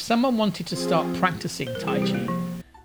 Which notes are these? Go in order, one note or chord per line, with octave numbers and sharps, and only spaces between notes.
F3 C4 F4 G#4
C5
C3 E3 G3 C4 A#4
G#4
G4
A#3
F3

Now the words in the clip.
someone wanted to start practicing Tai Chi,